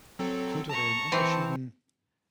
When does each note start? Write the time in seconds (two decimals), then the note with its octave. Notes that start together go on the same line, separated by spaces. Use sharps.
0.19 F#3 C4 A4
0.69 A5 A#5 C#6
1.12 E3 C4